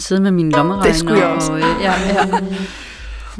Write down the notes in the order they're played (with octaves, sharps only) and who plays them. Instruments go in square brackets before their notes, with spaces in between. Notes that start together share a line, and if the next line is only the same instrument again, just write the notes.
[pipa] C#4 B4 D#5
[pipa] B2 G4 C#6 [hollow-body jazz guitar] C#4 C5
[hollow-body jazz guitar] A3 C4 [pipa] B4
[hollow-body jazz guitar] F#3 G3